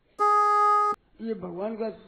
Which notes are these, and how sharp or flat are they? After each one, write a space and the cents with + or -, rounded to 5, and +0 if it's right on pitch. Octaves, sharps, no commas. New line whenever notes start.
G#4 +0